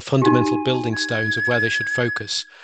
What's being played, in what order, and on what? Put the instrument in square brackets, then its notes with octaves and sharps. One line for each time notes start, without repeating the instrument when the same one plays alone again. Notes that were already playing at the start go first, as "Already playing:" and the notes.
[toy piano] D#4 F#4 G4 [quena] G#5
[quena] G#6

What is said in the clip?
fundamental building stones of where they should focus